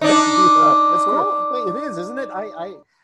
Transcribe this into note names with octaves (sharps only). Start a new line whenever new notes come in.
D4 D#4